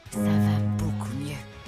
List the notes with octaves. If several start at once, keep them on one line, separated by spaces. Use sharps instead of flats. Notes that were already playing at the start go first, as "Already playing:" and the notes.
G#2